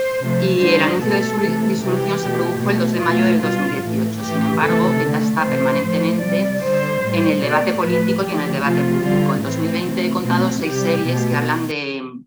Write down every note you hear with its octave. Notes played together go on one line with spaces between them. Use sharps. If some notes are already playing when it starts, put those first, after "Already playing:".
Already playing: C5
C3 F3 A3
D3 G3 C5
B2 A3 A4
C3 E3 A3
C3 E3 G3 G4
B2 A3
B2 A3
B2 A3 F4
B2 G3 F4
A2 E3 A3
A2 E3 A3 G4
C3 E3 A3 A4
D3 A3
C3 E3 A3 C5
A2 F3 A3
C3 G3 D5
D3 G3 C5
A2 G3
B2 A3 D5
A2 F3 A3 B4
D3 F3 A3 G4
C3 F3 A3 F4
D3 G3 F4
A2 E3 A3 C4
C3 E3 A3
B2 A3 C4
C3 G3 G4
B2 A3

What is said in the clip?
y el anuncio de su disolución se produjo el 2 de mayo del 2018. Sin embargo, ETA está permanentemente en el debate político y en el debate público. En 2020 he contado seis series que hablan de,